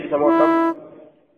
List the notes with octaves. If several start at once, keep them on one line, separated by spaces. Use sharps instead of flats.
E4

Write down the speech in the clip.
بسموكم